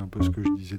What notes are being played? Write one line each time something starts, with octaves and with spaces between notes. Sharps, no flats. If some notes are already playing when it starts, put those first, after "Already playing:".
F2 C#4
D4